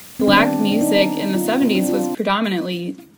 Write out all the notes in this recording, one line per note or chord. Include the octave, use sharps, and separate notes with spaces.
C4
D#3 G3 B3 D4
D4
D#4
F4
C4
D4
F4